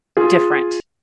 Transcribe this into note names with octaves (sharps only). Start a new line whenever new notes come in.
F4 G#4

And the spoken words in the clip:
different